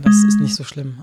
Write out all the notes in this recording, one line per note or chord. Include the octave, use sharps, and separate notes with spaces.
G#3